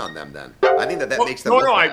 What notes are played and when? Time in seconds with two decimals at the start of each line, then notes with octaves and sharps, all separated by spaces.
0.06 A#6
0.63 G4 A4 C5 D#5 F5 F#5